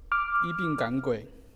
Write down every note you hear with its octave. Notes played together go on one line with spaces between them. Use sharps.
D6 F6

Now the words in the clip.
医病赶鬼，